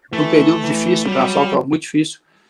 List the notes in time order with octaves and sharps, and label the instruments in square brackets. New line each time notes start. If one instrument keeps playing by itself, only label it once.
[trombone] E3 [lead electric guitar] A3
[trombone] E3
[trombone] F#3 [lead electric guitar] G3